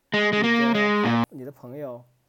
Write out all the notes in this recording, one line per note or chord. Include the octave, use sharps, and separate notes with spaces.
G#3
G#3
A#3
G#3
A#2